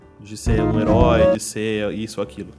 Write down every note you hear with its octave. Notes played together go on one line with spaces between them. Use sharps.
A1 A#2 D#3
D#4 F4
A#3 D#4
A1 F#2 F#3 E4 E5
D#2 D#4 E4
C#5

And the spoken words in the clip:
De ser um herói, de ser isso ou aquilo.